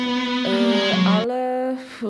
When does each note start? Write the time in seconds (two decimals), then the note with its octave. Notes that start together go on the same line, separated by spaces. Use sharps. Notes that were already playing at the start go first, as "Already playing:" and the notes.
Already playing: B3
0.52 A#3
0.72 G#3
0.93 F#3